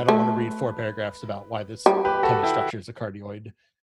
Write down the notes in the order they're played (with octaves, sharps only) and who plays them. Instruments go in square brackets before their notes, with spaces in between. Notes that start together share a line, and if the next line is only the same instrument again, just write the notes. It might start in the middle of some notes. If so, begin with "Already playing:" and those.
Already playing: [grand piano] B4
[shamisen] A3
G3
[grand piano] G4 B4
F#4 A4
E4 G4